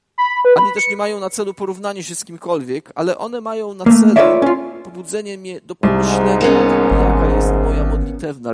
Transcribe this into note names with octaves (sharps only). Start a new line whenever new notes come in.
B5
B4
B5
C#7
A3 A#3
F4 A4 B4 C#5 D5 E5
C#4 F4
C2 G#2
A#3 B3 C#4
G#1